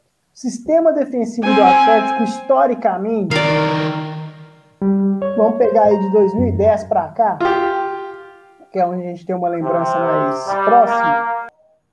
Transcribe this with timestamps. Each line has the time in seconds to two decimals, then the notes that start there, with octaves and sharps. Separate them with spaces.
1.43 C4 G#5
3.31 D#3 E3 A#4 D5 F5
4.82 G3
5.22 C#5
5.65 C5
5.91 A#5
6.38 F#2
7.40 F4 G4
9.62 C3
10.45 G3
10.85 A#3